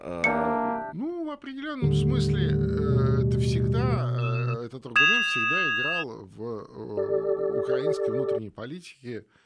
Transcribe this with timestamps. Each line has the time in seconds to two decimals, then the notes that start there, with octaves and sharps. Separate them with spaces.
0.24 A#3 D4 G4 E5 C#7
1.82 D#2 A2 D3 G3
2.89 B2
4.19 E6
4.96 D#6 G#6 E7 F7
6.97 G4 A4 D5